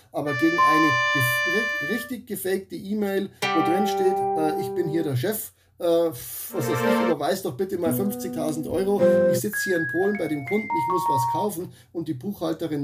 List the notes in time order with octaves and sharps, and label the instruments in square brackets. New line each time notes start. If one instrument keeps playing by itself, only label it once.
[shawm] D5
[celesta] C6
[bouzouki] G3 G4 F#5
[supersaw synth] A#3 A4 A#4 C5 D5
[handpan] B3
[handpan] F3 G3 F4 [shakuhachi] C5
[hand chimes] G#6
G#6
F5
C#7
C7
A#5
C#6
A#5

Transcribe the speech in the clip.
Aber gegen eine gef richtig gefakte E-Mail, wo drin steht, äh, ich bin hier der Chef, äh, was weiß ich, überweis doch bitte mal 50.000 Euro. Ich sitze hier in Polen bei dem Kunden, ich muss was kaufen und die Buchhalterin